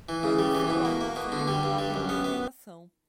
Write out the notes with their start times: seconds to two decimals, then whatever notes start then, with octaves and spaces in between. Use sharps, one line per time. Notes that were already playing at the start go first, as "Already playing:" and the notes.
0.09 E3
0.23 C#3
0.39 G3
0.55 E3
0.70 B2
0.85 A#3
1.01 A#3
1.16 B2
1.32 D3
1.48 G3
1.63 G2
1.78 G3
1.94 F#2
2.09 B3
2.24 B3